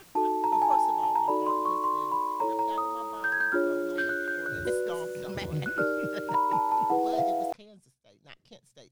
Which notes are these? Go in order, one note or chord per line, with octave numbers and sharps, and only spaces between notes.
D#4 F#4 A4 A5
A#5
A5
G#5
A5
A5
A#5
D#4 F#4 A4 D5 B5
C6
C#6
C6
B5
E4 A4 C#5 A#5
A#5
D#6
G6
G#6
G6
D4 F4 G#4 C#5 F6
G6
F#6
G6
F#6
F#4 B4 D5
F#6
D#4 G4 A#4 D5 F6
A#5
B5
A5
A5
E4 G#4 B4 F#5
E5
F5